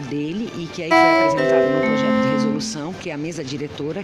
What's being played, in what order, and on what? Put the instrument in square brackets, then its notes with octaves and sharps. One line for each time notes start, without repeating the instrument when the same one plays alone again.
[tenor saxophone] E4 [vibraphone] F#5
[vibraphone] C#5 B5
[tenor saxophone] C4 [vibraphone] G4 B4 E5
[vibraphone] A3